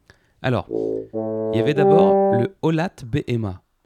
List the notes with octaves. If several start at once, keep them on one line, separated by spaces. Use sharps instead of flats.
A1
A2
G3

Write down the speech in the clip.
Alors, il y avait d'abord le Olat Behema,